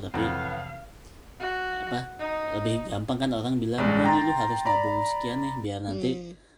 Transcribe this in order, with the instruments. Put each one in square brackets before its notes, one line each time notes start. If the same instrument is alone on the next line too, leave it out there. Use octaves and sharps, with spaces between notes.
[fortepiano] F2 [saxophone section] A2 B3 [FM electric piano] C3 D#3 E3 [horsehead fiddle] F5
[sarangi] F#4
D#4
[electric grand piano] A1 G2 G#3 D5
G5 A#5 C6 A6
D5 A#5 B5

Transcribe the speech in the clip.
Tapi apa lebih gampang kan orang bilang oh ini lu harus nabung sekian nih biar nanti Hmm.